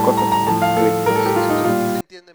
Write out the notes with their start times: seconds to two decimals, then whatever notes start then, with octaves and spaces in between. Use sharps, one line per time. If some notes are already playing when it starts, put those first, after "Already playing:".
Already playing: A2 G3 A5
0.17 A#5
0.32 A#5
0.47 A2 F3 A5
0.62 F5
0.77 A4
1.06 A2 G3 A#4
1.16 A4
1.26 G4
1.36 F4
1.50 D#4
1.64 A#2 G3 F4